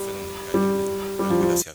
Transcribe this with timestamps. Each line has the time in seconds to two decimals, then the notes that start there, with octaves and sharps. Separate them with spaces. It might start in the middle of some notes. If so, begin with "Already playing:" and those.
Already playing: G3
0.54 G3
1.19 G3
1.30 F3
1.41 F3